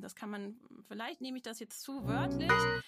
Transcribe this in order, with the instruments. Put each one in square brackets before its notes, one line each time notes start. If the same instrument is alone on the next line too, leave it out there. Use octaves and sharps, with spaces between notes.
[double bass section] B1 C3 C#4
[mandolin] A#4 C6 [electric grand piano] B5 D#6 A#6 [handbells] F#6